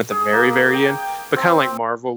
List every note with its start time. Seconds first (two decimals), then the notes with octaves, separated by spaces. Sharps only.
0.11 G#4
0.32 A#3
0.73 G5
1.36 C4